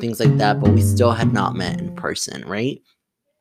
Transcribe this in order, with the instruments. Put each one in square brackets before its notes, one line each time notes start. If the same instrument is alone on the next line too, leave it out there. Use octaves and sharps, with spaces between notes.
[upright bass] C#3
G2 A3
B2
F3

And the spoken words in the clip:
things like that, but we still had not met in person, right?